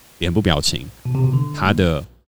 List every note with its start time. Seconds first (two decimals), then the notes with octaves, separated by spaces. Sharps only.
1.05 B2
1.15 C3
1.24 B2
1.33 D3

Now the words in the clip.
脸部表情、他的